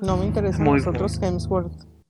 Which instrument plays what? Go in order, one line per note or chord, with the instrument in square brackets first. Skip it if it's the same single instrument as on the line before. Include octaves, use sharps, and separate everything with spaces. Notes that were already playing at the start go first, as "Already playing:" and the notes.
[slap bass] D#2 G#2 F#3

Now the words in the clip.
No me interesan los otros Hemsworth.